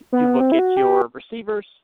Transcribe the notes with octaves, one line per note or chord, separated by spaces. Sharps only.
B3
C4
E4
F#4
G4